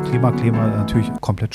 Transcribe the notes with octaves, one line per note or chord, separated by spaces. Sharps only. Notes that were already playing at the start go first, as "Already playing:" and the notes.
Already playing: E2 D3 F#3 E4 F#4 G#4
C#4
B3
G#2 E3 A3
B3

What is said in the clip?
Klimakleber natürlich komplett